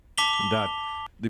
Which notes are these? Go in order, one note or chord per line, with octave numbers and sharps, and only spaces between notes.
A5 D6 B6 F7 G7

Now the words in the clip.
that the